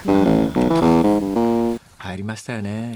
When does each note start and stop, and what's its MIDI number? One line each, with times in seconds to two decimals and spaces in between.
0.08 0.21 43
0.25 0.46 33
0.56 0.69 35
0.70 0.80 52
0.81 1.01 40
1.04 1.17 44
1.21 1.35 43
1.35 1.73 46